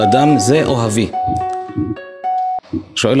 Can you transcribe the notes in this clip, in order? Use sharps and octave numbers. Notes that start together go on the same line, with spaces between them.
F#5
F#4
F#4
C#5
F#5
F#4
F#4
C#5
F#5